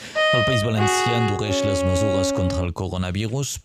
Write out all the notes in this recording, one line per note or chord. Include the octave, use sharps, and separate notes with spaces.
D#5
F#4 G#4
C#4